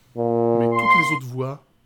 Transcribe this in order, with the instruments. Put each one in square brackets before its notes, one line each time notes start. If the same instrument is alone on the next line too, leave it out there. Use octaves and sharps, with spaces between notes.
[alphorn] A#2
[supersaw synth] C6